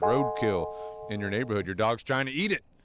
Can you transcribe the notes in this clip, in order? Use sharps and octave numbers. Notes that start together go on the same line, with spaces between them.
A4 D#5 F#5 G#5 C6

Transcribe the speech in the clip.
roadkill in your neighborhood. Your dog's trying to eat it